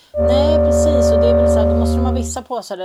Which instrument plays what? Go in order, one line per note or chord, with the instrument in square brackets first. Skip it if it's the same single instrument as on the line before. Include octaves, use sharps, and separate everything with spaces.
[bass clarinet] D#2 [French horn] D5